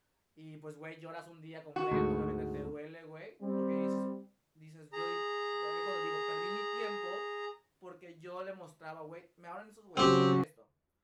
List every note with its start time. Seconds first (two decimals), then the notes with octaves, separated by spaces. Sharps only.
1.76 F#4
1.92 D2 G#2
3.42 G3 C4
4.93 G#4 A#5
9.97 C#3 F#3 C4 F#4 G4